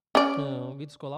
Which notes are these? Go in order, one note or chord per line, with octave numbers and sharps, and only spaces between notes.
C#4 D5